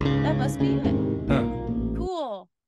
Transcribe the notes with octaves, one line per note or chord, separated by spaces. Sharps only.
C#2 G#2 C#3
D2 C#3
E2 G#2 C3 D#3
B1 A#2 A#3
A1